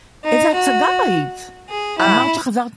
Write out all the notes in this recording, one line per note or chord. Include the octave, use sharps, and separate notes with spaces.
D#4
F#4
G#4
E4